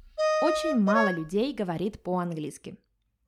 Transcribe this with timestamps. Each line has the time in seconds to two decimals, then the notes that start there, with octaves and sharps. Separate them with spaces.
0.18 D#5
0.87 D#5
0.94 C#5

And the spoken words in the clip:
Очень мало людей говорит по-английски–